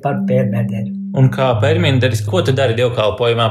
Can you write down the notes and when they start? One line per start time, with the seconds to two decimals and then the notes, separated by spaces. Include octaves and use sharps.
0.13 G3
1.53 G#2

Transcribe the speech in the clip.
par pērmederi. Un kā perminderis, ko tu dari dievkalpojumā,